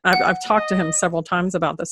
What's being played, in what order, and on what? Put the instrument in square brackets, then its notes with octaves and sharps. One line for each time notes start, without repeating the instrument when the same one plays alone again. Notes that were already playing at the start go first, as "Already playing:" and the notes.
[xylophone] F#5
[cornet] D#5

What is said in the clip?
I've, I've talked to him several times about this.